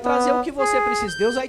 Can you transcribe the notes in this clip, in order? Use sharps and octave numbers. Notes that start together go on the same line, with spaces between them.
B3
G#4
G6